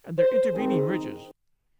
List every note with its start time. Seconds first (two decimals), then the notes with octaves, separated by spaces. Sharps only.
0.18 C5
0.52 D#3 C4 G#4
0.87 D#4